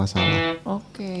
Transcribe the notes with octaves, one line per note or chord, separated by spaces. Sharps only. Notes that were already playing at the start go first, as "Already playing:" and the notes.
E3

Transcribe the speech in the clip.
masalah. oke.